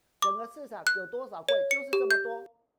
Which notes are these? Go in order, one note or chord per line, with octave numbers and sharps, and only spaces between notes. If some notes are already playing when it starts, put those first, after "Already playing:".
D6
F#6
C#5
C#7
G4
G6